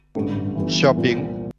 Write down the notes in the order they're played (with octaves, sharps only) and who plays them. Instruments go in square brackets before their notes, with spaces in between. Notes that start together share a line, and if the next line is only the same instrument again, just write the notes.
[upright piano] A1 G2 D3 A3
G1 G2 E3
C2 A#2 F3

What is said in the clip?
un shopping